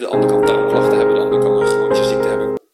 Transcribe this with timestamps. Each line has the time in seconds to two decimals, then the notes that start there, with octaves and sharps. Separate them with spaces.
0.13 C3 G#3 C4 D#4 G#4
0.43 A#4
0.72 C3 G#3 C4 D#4 A#4
0.84 G#4
0.96 A#4
1.31 C3 G#3 C4 G#4
1.61 A#4
1.90 C3 G#3 C4 G#4 C5
2.20 A#4